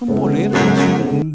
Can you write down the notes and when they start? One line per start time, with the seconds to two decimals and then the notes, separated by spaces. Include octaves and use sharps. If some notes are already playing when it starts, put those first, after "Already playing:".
0.08 C#3 G#3 B3 E4 A4
0.52 F#2 C#3 G#3 B3 E4 A4
0.76 F#2
0.99 C#3 G#3 B3 E4 A4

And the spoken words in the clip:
un bolero, es un,